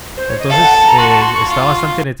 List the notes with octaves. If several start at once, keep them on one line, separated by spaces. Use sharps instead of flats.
C5
C#5
D#5
A4 F5
F#5
A5
A#5
F#4 C6
A5
C6
C#6
F4